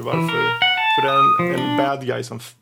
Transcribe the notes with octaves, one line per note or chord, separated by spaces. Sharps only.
E3
A#4
F#5
A5
D#6
F3
D4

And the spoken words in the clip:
Varför? För det är en, en bad guy som